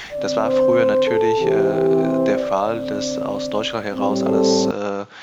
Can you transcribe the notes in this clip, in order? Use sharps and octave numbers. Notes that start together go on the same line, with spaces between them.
D3 C4 D5
C5
A4
C3 E3 C4 G4
G4
C5
D5
D3 C4 D5
A2 G3 C4
A4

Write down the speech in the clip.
das war früher natürlich äh, der Fall, dass aus Deutschland heraus alles äh,